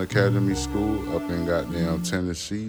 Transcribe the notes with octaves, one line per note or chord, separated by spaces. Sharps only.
A#2 D#3 D4
C2 A#4 F#5
E5
F3